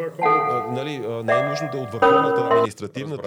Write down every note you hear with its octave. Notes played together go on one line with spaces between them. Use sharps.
A4 F5 F#5 A5
D5 E5 F#5 D6
C#4 A#4 C#5 B5 D#6
A#4 E5 C6